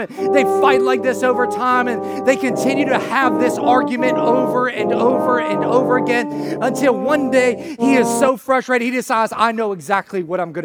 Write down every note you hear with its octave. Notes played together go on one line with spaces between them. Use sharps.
G#2 G3 G4
G#2 G3
G#4
G#2 G3 G4
D2 C3 D#3 G3
C2 A#2 G#3 D#4
D4
D2 D3 F3 G#3 D#4
C2 A#2 F3 G#3
D#4
G2 D3 F3
D4
D#2 D3 F3 G#3
C4
F2 C3 G3
F2 D3 G3 A#3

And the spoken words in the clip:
And they fight like this over time. And they continue to have this argument over and over and over again until one day he is so frustrated, he decides, I know exactly what I'm going